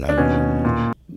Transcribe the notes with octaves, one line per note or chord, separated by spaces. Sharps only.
D4
B2 C#4
A#2